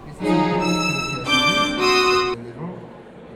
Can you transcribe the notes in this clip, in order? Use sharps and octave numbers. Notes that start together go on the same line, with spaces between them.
F3 F#3 D#4 G#4
E6
C4 D4 D6 G6
F#4 C6 D#6 E6